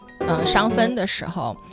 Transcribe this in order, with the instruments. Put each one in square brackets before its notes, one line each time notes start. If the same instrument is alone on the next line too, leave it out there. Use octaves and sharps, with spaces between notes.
[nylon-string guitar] E2 [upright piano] G4
[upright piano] B4
[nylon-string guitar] F#3 [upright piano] G4
[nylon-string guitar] D#3 [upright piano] F#4
[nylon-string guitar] D#3 [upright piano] F#4
[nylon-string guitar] F#3 A3